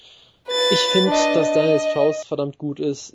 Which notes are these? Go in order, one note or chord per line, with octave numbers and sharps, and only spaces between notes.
B4 A6
D4 D#5
D#5